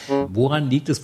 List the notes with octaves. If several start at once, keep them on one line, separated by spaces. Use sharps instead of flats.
C#3